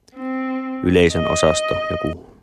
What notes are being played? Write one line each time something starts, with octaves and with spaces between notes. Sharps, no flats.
C4
D#5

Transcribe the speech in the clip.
yleisön osasto, joku